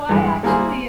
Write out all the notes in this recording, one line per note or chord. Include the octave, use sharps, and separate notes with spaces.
G2 E3 G#3
G3 A#3 E4 G#4 C5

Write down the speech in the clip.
I actually